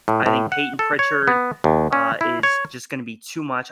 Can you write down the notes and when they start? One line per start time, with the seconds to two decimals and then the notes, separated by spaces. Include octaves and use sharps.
0.08 A2
0.26 A2
0.52 F#5
0.79 A4
0.99 C#5
1.28 B3
1.64 D#2
1.93 C#4
2.21 E4
2.43 C#5